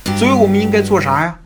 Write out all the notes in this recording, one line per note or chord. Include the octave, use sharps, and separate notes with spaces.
G2 F#3 G4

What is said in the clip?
所以我们应该做啥呀？